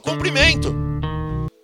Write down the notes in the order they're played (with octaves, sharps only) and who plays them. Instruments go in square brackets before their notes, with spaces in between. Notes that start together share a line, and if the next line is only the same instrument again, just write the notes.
[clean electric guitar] D3
[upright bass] D1 D#2
[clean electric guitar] D#3
[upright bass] B1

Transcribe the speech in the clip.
comprimento.